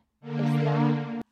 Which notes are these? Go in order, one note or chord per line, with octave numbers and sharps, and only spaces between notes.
D3 A#3